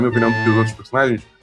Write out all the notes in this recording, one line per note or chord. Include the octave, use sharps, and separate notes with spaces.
A2 A5